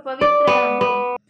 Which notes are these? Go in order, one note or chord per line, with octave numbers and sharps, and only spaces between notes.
D5
B3
B3